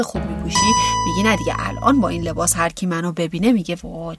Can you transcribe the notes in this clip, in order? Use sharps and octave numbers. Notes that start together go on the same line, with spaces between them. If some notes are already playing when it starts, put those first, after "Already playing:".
C#2 E3 G#3
A1 B5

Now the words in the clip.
خوب میپوشی میگی نه دیگه الان با این لباس هر کی منو ببینه میگه وا